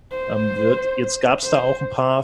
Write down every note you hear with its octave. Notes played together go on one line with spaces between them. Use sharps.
C5
C5